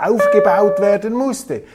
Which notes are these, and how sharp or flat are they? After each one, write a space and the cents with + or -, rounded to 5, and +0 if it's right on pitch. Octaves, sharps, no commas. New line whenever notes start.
D5 -30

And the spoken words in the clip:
aufgebaut werden musste.